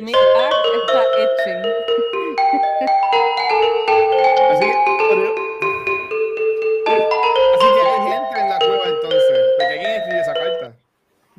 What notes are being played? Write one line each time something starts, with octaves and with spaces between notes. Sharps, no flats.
C5 D#5 C6
D#5
C#5 C#6
A#4
C5 E5 E6
C5
E5
A#4
A#4
G4
G5
D#5
G5
B5
A#4 F#5 A#5
F#5 G#5
A4 A5
A#4
A4 G5 A5
C5
G5
G#5
C5
G4 G#5
G4
A4 A5
G4
G4
G4
G4
A4
A4
A4
A4 D#5 A5
F#5 B5
A#4 A#5
C5
C5 C6
G5
E5
G5
A#4
A#4
C5
C5
F5
E5
E5
B4